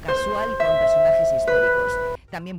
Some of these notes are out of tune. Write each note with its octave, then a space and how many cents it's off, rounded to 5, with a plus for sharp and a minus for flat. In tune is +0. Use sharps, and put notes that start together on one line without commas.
C5 +15
E5 +0
B4 +0